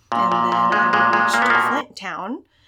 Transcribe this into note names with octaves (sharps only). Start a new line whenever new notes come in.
A#2
A#2
A#2
A#2 G#3
A#2 G#3
A#2 G#3
A#2 A#3
B3
B2 A#3